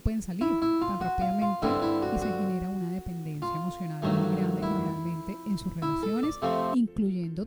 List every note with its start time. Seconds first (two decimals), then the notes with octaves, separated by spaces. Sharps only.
0.41 E4
0.62 E4
0.81 F4
1.01 F#4
1.21 F4
1.42 F4
1.62 G2 D3 G3 C4 E4
1.82 E4
2.02 F#4
2.22 F#4
3.42 F4
4.02 G2 D#3 F#3 A3
4.62 E4
5.82 E4
6.03 A4
6.23 D5
6.42 C3 F3 A3 C4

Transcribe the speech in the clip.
pueden salir tan rápidamente y se genera una dependencia emocional muy grande generalmente en sus relaciones, incluyendo